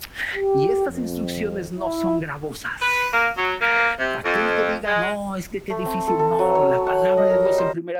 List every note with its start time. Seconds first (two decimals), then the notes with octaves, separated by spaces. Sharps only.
0.35 G4
0.87 F2
1.78 E4
2.80 B4
3.12 A#3
3.36 F#3
3.60 A#3
3.98 C3
4.23 F2
4.85 G#3
5.70 A3
5.85 C4
6.08 A4
6.19 A4
6.39 F#3
6.55 C#5
6.87 F#5
7.17 D#5
7.30 A#4
7.45 G3
7.58 C5